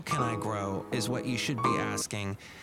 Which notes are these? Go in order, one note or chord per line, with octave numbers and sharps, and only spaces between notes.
D6
G#2 E3 G#3 C#6 D#6
G#2 E3 G#3
C#6
G#2 D#3 G#3 C4 D#4 C6 D6